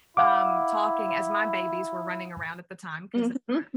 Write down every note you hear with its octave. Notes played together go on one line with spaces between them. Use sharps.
E4 F5 F#5 D6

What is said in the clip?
um, talking as my babies were running around at the time because mm-hmm.